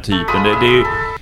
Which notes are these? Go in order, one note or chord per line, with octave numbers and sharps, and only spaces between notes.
A3
G#3 F4 B5 D#6
E5
A4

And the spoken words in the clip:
typen. Det, det, är-